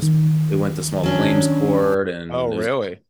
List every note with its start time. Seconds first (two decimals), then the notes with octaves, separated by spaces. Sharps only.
0.02 D#3
1.04 F#3 C#4 D4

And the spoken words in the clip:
to it went to small claims court and Oh, really?